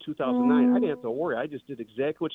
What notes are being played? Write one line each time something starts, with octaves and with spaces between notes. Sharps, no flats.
B3